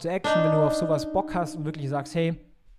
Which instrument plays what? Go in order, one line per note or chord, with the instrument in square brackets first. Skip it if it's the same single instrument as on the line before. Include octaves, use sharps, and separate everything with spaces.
[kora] D4 D#4